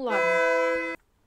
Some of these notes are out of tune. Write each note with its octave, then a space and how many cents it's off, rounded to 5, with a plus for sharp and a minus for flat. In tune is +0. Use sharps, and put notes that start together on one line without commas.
E4 +0 B4 +45